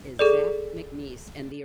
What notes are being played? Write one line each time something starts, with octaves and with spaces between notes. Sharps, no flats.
G#4 A4 D5